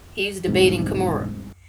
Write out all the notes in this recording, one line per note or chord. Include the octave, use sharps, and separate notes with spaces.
E1 C2 G#2